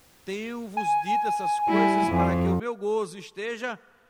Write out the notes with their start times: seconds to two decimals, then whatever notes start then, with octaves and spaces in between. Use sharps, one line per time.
0.77 G#5
1.69 G3 E4
2.08 F2